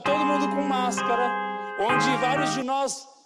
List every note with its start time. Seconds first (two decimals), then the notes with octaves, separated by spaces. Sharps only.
0.06 G3 C4 G#4 C5
0.97 G#4 C5
1.89 D#3 A#3 C#4 G#4 C5
2.12 G4 A#4
2.36 D#4 G4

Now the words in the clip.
todo mundo com máscara, onde vários de nós